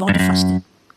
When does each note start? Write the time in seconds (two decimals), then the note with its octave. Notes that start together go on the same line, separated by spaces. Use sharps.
0.09 G2
0.14 F2
0.19 F#2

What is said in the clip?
Worte fasste,